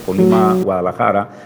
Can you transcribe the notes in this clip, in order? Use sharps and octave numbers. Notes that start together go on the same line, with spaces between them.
F#3